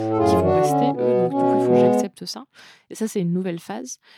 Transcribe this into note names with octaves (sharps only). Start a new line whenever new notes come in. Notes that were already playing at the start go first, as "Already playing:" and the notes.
Already playing: A2
A4
F#2 F4 G#4
D4 F#4
D3
C#4
B2 B3
B2 C#4
G#3 B3